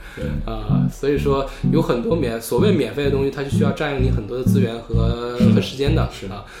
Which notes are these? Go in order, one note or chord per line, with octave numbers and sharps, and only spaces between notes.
D2
C#3 F#3 B3
D2
C#3 F#3 B3
A1
A2 F3 G#3
A1
A2 F3 G#3
A#1
A2 F#3 A3
A#1
A2 F#3 A3
B1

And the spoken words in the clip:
对，啊、所以说有很多免所谓免费的东西，它是需要占用你很多的资源和和时间的，是的啊